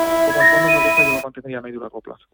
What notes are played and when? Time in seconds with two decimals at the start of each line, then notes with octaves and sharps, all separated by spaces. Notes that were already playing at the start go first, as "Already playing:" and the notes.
Already playing: E4
0.30 G#6
0.40 E4 A#6
0.68 D#7
0.96 D#7